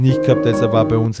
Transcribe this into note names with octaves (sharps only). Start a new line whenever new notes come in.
D#3 C5
D#3 C#5
G3 C#5
D#3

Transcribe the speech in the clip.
nicht gehabt, deshalb war bei uns